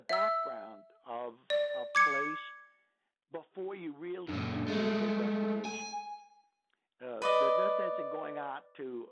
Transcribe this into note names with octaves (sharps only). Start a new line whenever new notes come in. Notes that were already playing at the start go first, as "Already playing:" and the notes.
E5 E6
D5
D6 G#6 C#7
F#2 A#2
G#3 A3
G#5
B4 D5 D#5